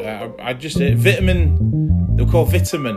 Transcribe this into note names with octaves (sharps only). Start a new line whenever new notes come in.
F3
A#2
D#1
E2
A2
D#3
F2
A1
A#2
F#2